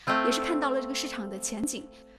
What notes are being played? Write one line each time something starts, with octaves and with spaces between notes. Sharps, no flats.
A3 C4 F4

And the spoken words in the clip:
也是看到了这个市场的前景。